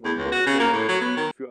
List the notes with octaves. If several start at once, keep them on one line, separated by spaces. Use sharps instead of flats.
E2
C#2
F#4
C#3
A#3
A2
F#3
B3
D#3